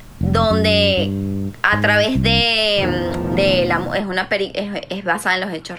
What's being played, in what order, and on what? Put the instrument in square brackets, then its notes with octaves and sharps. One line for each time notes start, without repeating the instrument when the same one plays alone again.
[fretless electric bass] F1
F#2
G2
G#2
C2
[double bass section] A1 E2 B2 D#3 F3